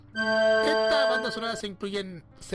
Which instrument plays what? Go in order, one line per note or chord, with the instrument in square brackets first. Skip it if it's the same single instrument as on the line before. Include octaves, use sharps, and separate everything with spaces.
[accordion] A3 G6